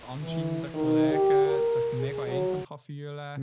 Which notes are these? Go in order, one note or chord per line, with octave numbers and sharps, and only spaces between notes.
E3
D#3
G4
A#4
G#4
F#3